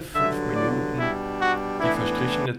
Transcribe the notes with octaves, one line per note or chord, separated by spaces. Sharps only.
G2 D3 F#3 E5
D5
B2 G3 D4 E4
F#4
A2 E3 B3 D4 E4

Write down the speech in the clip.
fünf Minuten die verstrichene